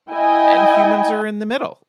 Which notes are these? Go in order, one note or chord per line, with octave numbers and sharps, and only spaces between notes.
E4 D#5 G5 G#5